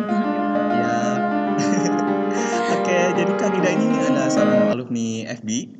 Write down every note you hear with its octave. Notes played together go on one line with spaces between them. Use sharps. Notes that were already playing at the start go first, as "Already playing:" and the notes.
Already playing: G#3
F4
D4
F4
G#3
F4
G#3
G#3
F4
D4
G3
D4
G#4
F4
G3
G#4
A#3
F4
G3
G#4
A#3
G3
G#4
A#3
D#3
C4
C4
D#3
D#3
G#3
D#4